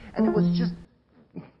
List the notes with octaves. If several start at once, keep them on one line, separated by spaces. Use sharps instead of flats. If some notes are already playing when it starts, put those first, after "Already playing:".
A3
F4
F3